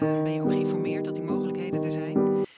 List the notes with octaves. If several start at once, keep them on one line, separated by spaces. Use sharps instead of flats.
D#3
G3 B3
D#3
G3 B3
D#3
G3 B3